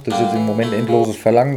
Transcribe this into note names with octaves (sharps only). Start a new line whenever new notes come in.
D3 G3 A#3 D4
E3
A3 E4
C#3